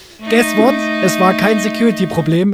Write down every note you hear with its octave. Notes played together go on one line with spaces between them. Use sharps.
A3 D#4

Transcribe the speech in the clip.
Guess what? Es war kein Security-Problem.